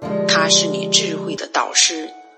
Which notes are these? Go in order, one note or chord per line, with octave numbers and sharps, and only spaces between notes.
D3 F3 G3 G#3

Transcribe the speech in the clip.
他是你智慧的导师，